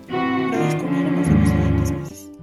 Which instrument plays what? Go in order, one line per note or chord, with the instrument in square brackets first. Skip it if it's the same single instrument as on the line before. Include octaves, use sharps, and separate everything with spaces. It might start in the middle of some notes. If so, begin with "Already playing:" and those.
[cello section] C3 E3 F#4
D#3 D4 F4
D3 F3 C#4
[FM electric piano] D#2 G#2